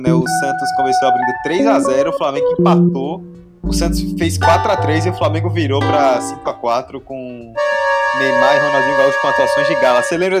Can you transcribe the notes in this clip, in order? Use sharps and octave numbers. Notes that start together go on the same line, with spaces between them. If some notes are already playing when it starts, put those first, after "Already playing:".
E3
F#5
A5
C#4
C#5
B4
F3
G#1 F3 G3 D4
F#2
G4 F#5 A5 F#6
G#2 B4 F5
G#2
C#4 E4 G4 A#4 G5
C#5 D5 A#5